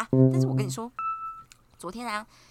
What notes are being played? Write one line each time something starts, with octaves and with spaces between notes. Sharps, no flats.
C3
E6